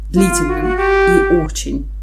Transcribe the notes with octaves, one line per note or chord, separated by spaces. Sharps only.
F4
F#4
F#4
G4